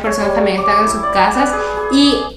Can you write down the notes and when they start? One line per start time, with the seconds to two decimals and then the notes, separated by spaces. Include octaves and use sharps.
0.06 C#5
0.22 G3
0.58 D6
0.86 E4
1.03 D5
1.35 B4
1.53 G#4
1.77 G#4